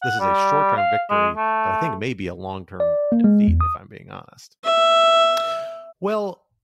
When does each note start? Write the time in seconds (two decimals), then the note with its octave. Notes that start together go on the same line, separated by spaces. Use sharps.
0.02 F#5
0.20 G3
0.77 F5
1.10 G#3
1.36 A3
2.80 D5
3.12 A#3
3.24 G#3
3.48 E2
3.61 D#6
4.64 E5